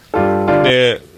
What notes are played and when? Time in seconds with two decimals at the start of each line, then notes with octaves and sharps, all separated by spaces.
0.14 G2 G3 F4 A4
0.48 D3 G3 F4 D5